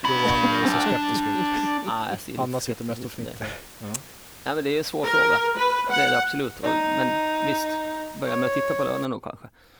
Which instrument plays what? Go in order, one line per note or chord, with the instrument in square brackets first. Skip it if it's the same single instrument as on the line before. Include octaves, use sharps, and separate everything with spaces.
[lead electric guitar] D4 B5
[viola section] A#4
B4
F#5
[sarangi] D#4
C#5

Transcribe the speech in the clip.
Johan ser skeptisk ut. Lite Anna sitter mest och fnittrar. Ja. Nej, men det är en svår fråga. Det är det absolut. Men visst, börja med att titta på lönen då kanske.